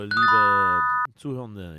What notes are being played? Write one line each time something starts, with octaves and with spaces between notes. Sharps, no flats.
F#6
D#6
A6
B5